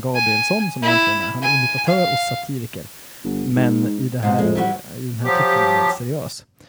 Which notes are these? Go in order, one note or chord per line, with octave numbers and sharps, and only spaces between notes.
G#5
E4
G#5
F5
G1
G#2
G#2 C3
F2 G#3
E3 G3 F#4
F3 F#3 G4